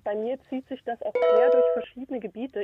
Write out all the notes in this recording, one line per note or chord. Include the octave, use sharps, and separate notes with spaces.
B4
E5
B4
E5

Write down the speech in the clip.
Bei mir zieht sich das auch quer durch verschiedene Gebiete.